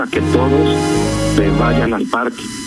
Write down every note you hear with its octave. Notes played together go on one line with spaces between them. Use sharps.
F2 D#3 F4
G#4
G#4
G#4
F4
G#4
G#1 G#2 D#3 A#4
C#5
C#5
C#5
C#5
F5
G#5
D#5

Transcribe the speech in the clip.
a que todos se vayan al parque